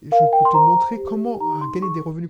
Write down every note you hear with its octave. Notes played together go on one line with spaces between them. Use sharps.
A#4 F5
G5
C6
C5 A#5
G4
D#4 A#5
C6
G#4 C#6